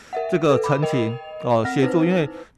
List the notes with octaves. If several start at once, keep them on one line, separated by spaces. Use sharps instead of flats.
A#4 E5 F#5
A4 B4
B5 D6
A#4 D#5 G5 F7
C4 F#5 F6 A#6
D#4 E4 B4 C5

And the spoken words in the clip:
这个陈情哦，协助，因为